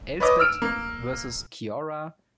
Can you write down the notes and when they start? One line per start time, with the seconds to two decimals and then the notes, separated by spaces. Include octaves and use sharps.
0.20 B4 C#5 D#5 D6
0.40 E6 F6 D7
0.62 A#3